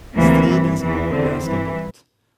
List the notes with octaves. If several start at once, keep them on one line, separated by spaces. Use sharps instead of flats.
D2 C3 E3 A#3
G2 E3
E2 E3
E2 D3 C4
G2 E3